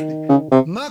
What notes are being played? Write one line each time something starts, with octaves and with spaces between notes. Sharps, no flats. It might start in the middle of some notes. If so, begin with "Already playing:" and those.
Already playing: D#3
C#3
C3